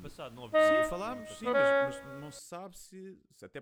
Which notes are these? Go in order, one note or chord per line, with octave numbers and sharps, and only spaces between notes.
D#4
B3
C#4